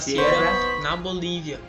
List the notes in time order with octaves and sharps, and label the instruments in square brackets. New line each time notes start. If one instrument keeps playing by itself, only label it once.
[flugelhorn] B3 [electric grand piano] C5 [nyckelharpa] B5 [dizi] C#6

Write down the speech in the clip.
Sierra, na Bolívia,